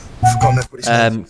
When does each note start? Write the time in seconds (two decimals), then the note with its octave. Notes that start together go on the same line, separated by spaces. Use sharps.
0.22 A#2 F#5
0.41 B2 G5